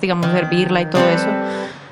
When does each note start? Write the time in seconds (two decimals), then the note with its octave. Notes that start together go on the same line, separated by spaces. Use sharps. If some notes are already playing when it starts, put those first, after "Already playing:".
0.23 D#3
0.95 G3 C4 A4 B4